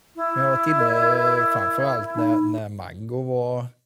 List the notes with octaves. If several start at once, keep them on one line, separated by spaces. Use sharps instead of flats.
E4
A#4 D#5
D#4 B5